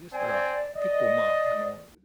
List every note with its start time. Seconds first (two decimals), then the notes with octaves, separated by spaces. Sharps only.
0.12 C4 D5 G#5
0.77 D5 D#5